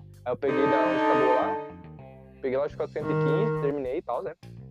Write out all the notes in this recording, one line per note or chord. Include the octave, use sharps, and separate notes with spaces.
D3 D#4 A4
D#3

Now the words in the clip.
Aí eu peguei da onde acabou lá. Peguei lá de 415, terminei e tal, né?